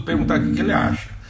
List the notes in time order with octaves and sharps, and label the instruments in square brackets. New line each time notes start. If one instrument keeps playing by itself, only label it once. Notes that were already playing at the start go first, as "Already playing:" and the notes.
[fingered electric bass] E2 A2 A#3 D4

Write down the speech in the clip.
e perguntar o que, que ele acha.